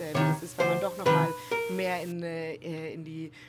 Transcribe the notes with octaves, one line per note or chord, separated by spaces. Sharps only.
C3 D#3 C#5
D2 C5
C3 D#3 B4
A#4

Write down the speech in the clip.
äh, wie das ist, weil man doch noch mal mehr in, äh, in die